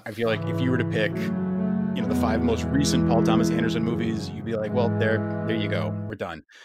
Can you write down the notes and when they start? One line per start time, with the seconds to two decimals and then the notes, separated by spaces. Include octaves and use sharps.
0.23 G#2 C#3 E3
1.11 F#2 C#3 F#3 A3
1.55 F#3 A3
1.99 E2 B2 G#3 B3
2.43 E3 G#3
2.87 E2 B2
3.75 F#2 C#3
4.62 G#2 E3 G#3
5.50 G#2